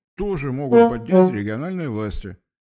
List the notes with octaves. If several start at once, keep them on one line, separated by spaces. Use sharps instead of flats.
A#3
F#3